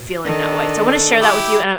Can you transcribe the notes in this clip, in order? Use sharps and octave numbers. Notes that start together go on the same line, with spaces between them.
D#3 D4 A4
E4 G4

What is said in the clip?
feeling that way. So I want to share that with you and